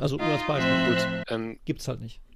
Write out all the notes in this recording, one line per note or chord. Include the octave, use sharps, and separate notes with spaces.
D#4 F4 D#5
A2 F3 C4 C5 E5 F#6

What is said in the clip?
Also nur als Beispiel. Gut. Ähm, Gibt's halt nicht.